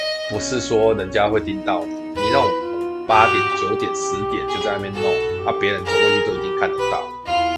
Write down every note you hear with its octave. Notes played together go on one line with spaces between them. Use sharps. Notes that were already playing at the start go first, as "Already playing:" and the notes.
Already playing: D#5
C#4
D#4
E4 B4
F4
F#4 G4
G4
G#4
F#4 A4
G4
G#4 A#4
G4
B4
E4 F4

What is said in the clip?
不是说人家会盯到你那种八点、九点、十点就在那边弄，啊，别人走过去都已经看得到。